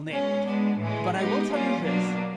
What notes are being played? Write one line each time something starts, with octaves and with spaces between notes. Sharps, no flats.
B2 G#3 C#4
G#3 B3 D4
A2 E3 G#3
G#3 B3 D#4 G4
G3 A#3 C#4 F4
B2 F#3 A#3 D4